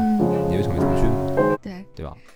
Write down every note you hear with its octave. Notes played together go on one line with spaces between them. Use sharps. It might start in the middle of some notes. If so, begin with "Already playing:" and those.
Already playing: F#5
F2 C#3 F3 G#3
F#2 C#3 F#3
D#3 G#3 C5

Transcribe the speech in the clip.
嗯，你会成为腾讯吗？对，对吧？